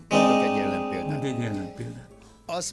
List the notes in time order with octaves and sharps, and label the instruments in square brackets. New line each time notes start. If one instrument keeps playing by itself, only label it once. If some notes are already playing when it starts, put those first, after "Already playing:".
[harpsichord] G#3 C4 D4 D#4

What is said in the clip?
mondok egy ellenpéldát. Mondd egy ellenpéldát. Azt